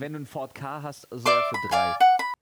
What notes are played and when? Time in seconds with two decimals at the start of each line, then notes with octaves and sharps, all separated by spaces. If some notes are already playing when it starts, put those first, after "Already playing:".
1.26 D5 E5 C6 D6
1.54 B5
1.71 D5 F5 G#5
2.00 F#5
2.19 B5